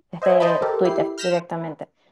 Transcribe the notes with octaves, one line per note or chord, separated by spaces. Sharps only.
C5 D#5 E5 G#5
C5 D#5 A5 B5
G4 A4 A#4
E4 G4 C7
F6 G6 A#6 B6 E7